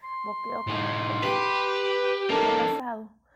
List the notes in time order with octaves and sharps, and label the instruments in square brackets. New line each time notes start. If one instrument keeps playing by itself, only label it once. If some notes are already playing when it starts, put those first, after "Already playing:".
[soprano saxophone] C6
[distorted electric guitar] A2 D#4
[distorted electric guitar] G4 [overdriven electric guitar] B4
[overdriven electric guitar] A#3 [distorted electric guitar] C#4 D#4 [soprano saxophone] A4